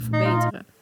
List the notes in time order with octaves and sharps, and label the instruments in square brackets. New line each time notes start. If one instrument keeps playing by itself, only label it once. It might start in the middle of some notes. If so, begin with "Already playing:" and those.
Already playing: [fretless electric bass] A#2 A3 D4
[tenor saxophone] D#4
F4